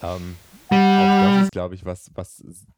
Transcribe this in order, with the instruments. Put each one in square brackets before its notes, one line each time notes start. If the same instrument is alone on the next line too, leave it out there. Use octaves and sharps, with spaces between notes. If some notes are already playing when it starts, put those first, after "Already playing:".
[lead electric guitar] G3 [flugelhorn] F#5